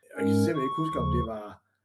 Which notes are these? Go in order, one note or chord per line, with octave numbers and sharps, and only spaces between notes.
G#2 G#3 C#4 A#4
C#6
D#2 C#3 F3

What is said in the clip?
Jeg kan simpelthen ikke huske, om det var,